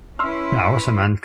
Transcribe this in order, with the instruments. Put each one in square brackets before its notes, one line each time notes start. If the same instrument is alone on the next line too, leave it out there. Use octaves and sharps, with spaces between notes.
[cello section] C#4 E4 B4 [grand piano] C6 E6 F6